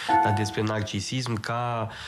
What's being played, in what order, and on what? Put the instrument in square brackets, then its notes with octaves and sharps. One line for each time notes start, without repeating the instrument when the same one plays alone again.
[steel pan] E4 F5 F#5 A5